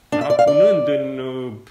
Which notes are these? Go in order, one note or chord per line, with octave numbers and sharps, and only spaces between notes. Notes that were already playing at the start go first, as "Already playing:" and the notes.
D4
E5
D5
F5
D5